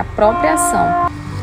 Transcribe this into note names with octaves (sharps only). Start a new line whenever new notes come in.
F4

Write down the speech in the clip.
a própria ação.